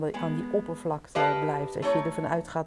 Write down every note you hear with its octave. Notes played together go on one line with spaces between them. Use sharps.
G#3 B3
G4 A#4 B4 D#5 F5 A5
A3 D#4 C#5